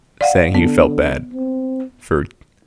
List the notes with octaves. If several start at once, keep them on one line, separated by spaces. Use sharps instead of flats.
D5 F5 F#5
D3 B3
C4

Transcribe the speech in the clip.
saying he felt bad for